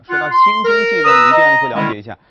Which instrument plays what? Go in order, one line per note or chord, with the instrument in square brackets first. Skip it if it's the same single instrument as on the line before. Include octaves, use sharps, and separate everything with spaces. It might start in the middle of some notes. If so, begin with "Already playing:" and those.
[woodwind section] F4 F#5
C6
A#4
B4 A#5 D#6 E6
D#5 A#5
D3 D#3 G3 G#3 C#4 E4